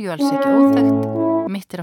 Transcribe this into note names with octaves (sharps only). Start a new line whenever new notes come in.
C#4
A2
E4